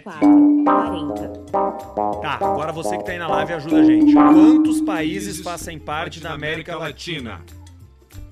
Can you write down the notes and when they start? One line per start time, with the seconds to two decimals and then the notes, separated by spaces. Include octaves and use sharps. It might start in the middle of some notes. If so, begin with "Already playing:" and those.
0.22 G#2 D4
0.66 G3 C4 D#4
1.09 G#2
1.54 G3 C4 D#4
1.97 G#2
2.41 G3 C4 D#4
2.85 G#2
3.29 G3 C4 D#4
3.71 D#2 D#4
4.00 D4
4.16 D3 G#3 C4 G4
4.31 D#4